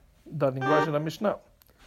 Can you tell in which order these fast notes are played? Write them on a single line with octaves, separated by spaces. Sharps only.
G4 D4 A#4